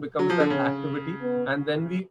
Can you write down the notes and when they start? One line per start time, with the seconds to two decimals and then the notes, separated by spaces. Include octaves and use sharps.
0.19 F#3
0.30 F3
0.40 D3
0.50 C#3 C#4
1.22 B3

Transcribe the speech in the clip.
becomes that activity. And then we